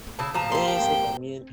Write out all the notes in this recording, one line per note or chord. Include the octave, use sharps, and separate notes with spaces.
C#3 E4 A5
F3 A5 A#5
A#3 G4 C6
G5